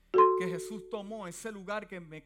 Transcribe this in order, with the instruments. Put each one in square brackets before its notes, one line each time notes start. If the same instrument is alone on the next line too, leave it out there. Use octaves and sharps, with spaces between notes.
[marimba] F#4 A4 C6